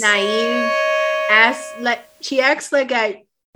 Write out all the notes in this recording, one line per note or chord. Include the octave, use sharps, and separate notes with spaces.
C#5 D#5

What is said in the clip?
naive, as like she acts like a